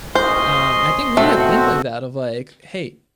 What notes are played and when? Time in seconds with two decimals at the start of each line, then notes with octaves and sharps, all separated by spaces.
0.15 C#4 C5 D#5 C6
1.17 B2 A3 C4 F#4